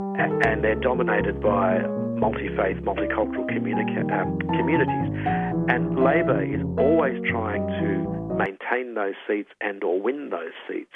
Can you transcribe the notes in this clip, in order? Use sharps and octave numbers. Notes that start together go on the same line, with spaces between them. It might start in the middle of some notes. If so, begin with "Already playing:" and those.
Already playing: G3
D#3
A4
C#2
A3 A4
F3
A#4
C#2
A#2 C5
G#3
C#5
A#2
C#2
F3
C#2
E4 D5
C4
D#5
A#2
G3 G#5
D#3
G#5
F2
E3 A5
A#5
C#3 A5
G#5
G#1
A#1 F#5
E3
A#1
E3 E5
C#3
F1
A#3 E5
F#3
F#2
G3 D#5
E3
A1
F#3 D#5